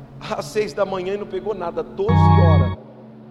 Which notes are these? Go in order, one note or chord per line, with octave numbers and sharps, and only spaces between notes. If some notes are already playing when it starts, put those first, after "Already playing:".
F#2 D#3 F#3 G#5 A#5 C#6